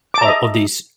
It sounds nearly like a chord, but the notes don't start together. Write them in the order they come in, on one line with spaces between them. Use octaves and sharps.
D6 A5 A#5 E5 D#5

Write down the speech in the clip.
of these